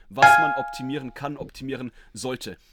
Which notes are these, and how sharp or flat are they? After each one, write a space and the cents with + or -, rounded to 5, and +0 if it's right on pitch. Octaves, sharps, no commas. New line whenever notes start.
F5 +0 G#5 +0